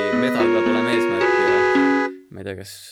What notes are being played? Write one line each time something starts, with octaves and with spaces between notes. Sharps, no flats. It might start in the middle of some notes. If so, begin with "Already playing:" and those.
Already playing: G#4 B4 D#5
B3
F4 A#4 C#5
B3
F4
F#4 G#4 B4
F#4
C#4